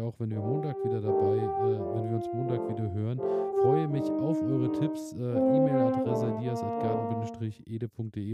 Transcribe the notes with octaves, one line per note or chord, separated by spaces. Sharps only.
D#2 D#3 G3 G4
G2 D#3 A3 G4
G4
A2 G3 F4
G2 F3 A3
A2 F3 A3 G4
G4
G2 D3 G3 D#4
G2 D3 G3
A2 A3 C4
C4
D#2 D3 G3 A3
A#3
F2 D3 A3